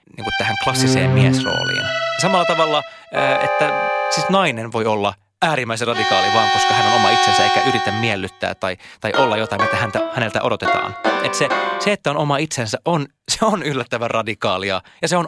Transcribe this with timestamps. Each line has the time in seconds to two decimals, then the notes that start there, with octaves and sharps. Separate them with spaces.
0.20 G5
0.70 C3
1.36 F#6
1.78 E5
3.15 G#4 C5 D5 G5
5.93 F#4 G5
9.14 A#4 D#5 A#5
9.59 G4 C#5
9.97 E4
10.65 F#4 F5
11.04 G3 B3 C4 E4 D5
11.50 F3 G3 G#3 C4 F#4